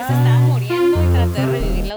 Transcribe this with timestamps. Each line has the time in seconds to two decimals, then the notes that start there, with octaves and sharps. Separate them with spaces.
0.09 B2
0.70 F4
0.95 F2
1.37 C3
1.60 D#1